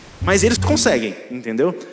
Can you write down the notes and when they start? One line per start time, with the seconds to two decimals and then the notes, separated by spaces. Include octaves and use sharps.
0.21 F2
0.42 F#3
0.57 F#2
0.71 A#3
0.85 A3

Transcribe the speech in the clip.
Mas eles conseguem, entendeu?